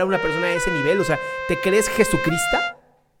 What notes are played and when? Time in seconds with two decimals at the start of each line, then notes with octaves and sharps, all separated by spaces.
0.11 A#4
0.55 B4
0.99 C5
2.29 F5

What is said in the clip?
a una persona a ese nivel? O sea, ¿te crees Jesucristo?